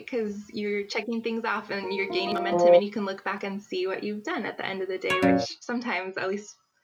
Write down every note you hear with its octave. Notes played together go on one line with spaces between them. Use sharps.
A#4
F4
D#5
F3
C#5
F#2 A#2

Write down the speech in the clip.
Because you're checking things off and you're gaining momentum, and you can look back and see what you've done at the end of the day, which sometimes, at least